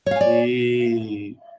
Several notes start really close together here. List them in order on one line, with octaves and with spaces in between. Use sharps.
C#5 F5 G#5 D5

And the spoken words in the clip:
E,